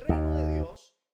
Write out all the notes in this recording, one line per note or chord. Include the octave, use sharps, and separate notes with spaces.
D#2